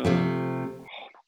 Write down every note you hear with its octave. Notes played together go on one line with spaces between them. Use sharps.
C3 F3 A3